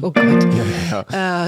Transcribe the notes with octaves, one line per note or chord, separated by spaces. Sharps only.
A#3 D5
F3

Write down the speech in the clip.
oh Gott. Ja, ja, ja.